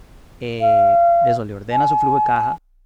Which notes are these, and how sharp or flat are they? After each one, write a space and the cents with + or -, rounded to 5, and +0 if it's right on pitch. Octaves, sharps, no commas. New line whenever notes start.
F5 -30
G#5 +40